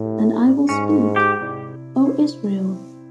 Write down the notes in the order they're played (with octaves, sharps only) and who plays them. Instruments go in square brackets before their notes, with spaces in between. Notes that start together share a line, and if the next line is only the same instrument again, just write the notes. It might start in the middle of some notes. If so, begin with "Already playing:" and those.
Already playing: [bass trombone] A2
[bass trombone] G#2 [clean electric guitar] C#4
[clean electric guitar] G4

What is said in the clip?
and I will speak, O Israel,